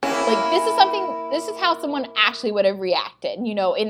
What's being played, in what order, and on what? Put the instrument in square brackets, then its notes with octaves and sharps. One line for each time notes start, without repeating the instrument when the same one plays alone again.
[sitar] A#3 E4 [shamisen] C#4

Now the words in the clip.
like this is something this is how someone actually would have reacted, you know, in